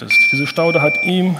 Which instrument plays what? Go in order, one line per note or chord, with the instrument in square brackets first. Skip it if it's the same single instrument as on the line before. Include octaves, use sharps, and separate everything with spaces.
[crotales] D7